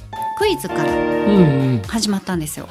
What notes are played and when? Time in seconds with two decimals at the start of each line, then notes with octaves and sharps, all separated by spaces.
0.13 A5
0.69 A#2 D#3 F4 A#4 D5 A5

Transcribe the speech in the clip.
クイズから始まったんですよ。